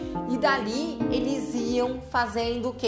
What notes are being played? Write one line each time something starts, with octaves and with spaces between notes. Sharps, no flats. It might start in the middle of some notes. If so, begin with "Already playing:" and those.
Already playing: C4 D#4 F4
F3
G3
A#3
D3 C4 D#4
D3
G4